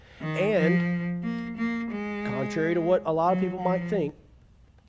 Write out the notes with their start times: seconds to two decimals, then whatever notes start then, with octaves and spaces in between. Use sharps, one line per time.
0.21 D#3
0.55 F3
1.23 A#3
1.57 A#3
1.91 G#3
3.27 F#3
3.61 F3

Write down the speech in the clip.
And, contrary to what a lot of people might think,